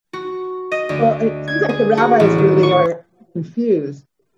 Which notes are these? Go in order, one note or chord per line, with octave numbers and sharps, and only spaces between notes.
F#4
D#5
D2
G#6
G#4
F#4
A1
D#3
C#6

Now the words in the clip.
So it seems like the rabbis really are confused.